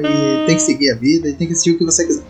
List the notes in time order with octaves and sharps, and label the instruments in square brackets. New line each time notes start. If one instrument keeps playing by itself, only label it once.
[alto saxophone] D#4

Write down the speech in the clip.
e tem que seguir a vida e tem que assistir o que você quiser.